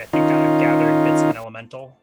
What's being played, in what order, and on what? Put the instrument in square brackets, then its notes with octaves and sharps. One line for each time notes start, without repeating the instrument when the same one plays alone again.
[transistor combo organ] D#3 C#4 D#4 F4